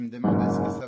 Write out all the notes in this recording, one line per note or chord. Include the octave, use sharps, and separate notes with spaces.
F#1 G#2